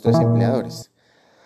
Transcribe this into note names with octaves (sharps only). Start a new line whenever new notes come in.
A#2
E3
A#2